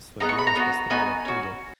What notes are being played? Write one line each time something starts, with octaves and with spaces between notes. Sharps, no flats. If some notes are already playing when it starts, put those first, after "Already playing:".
B3 D#4 G#4 A#5
C#6
B5
A#5
B3 D#4 F#4
B3 D#4 F#4 G#5
C#4 F#4